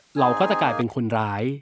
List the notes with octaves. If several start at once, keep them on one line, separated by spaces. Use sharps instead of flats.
C4 D#4 G#4 G#5
A#3 D#4 G#4